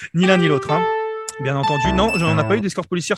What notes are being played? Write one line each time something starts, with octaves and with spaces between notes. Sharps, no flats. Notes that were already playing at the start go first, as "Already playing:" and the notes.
G4
A4
A5
C2
E7
A2